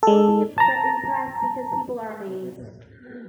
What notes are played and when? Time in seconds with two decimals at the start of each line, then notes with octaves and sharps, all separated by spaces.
0.03 G#3 A4
0.58 A5 A#5